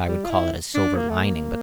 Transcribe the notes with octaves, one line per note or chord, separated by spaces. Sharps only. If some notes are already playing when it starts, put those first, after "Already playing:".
G3
F4
E4
D4
A#3
A3
A#3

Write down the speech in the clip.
I would call it a silver lining, but